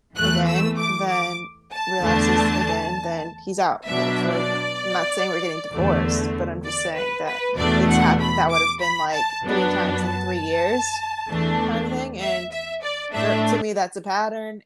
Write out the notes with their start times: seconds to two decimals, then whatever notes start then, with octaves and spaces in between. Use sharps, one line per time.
0.16 E2 E3 A3 F#6
0.47 E6
0.77 D6
1.09 D6
1.71 A5
2.02 E2 D3 A3 D4
3.86 B2 F#3 D4 E5
4.33 D5
5.72 E2 D3 A3
6.64 D5
6.95 B4
7.27 B4
7.57 E2 B2 A3 D4 D5
7.88 F#5
8.20 B5
8.50 D6
8.81 B5
9.12 A5
9.42 F#2 F#3 B3 D4
10.05 A5
11.28 E2 E3 A3 D4
12.21 E5
12.51 E5
12.82 D5
13.13 A2 A3 D4 E5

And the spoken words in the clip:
again then relapses again then he's out like for i'm not saying we're getting divorced but i'm just saying that it's hap- that would have been like three times in three years kind of thing. And for to me that's a pattern.